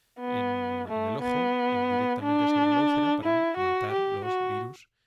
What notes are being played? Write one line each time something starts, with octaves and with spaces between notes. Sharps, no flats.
B3
A3
B3
D4
E4
F#4
G4
F#4